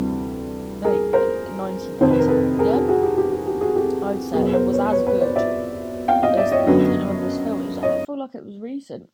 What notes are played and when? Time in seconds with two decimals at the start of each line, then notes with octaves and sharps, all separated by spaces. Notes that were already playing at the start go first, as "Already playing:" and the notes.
Already playing: D2 C3 E3 G3 C4
0.84 G#4 A#4
1.13 A#4 C5
2.01 F2 C3 D#3 C5
2.10 B4
2.19 A#4
2.28 A4 B4
2.59 G#4 A#4
2.73 F#4 G#4
2.88 F#4 G#4
3.03 G4
3.18 G4
3.32 G4
3.47 G4
3.61 F#4 G#4
3.76 G4 A4
4.34 E2 B2 F#3 B3 G#4 A#4
4.53 A#4 C5
4.72 B4 C#5
4.91 B4 C#5
5.06 B4 C#5
5.21 C5 D5
5.36 D5 E5
6.08 F5 G5
6.23 D#5 F5
6.37 D5 E5
6.52 C#5 D#5
6.67 F#2 D3 F#3 B3
7.83 C#5 D#5